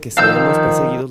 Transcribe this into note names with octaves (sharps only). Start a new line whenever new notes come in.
D#3 F3 F5 E6 G6